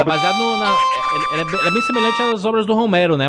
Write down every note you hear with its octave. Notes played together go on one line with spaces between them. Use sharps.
G5 D6
C5 C6
D6
E6
A#5 D6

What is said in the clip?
É baseado no, na. é- ele é bem, ele é bem semelhante às obras do Romero, né?